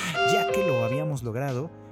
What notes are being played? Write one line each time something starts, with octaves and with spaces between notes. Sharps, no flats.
G4 F5
C5